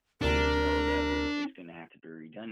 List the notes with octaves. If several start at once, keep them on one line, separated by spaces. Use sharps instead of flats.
D2 C3 D4 A#4